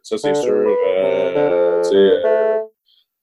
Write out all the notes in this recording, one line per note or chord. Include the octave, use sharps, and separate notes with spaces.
D3
B2
B4
C3
D3
F2
G2
A3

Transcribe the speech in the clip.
ça, c'est sûr. Euh, tu sais,